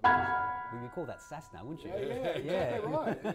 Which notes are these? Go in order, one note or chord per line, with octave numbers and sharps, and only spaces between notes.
F#5 B5 F6 G#6